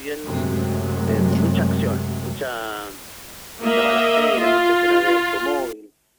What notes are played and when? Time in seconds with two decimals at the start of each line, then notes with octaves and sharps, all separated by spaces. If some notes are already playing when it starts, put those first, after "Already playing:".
0.25 F#2 A2 C3 F#3 G#3
3.61 A#3 D#5 E5
4.40 F4